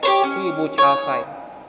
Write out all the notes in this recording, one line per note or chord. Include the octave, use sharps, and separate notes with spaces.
G4 C5 C#5
C#4
C#5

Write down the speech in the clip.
ที่บูชาไฟ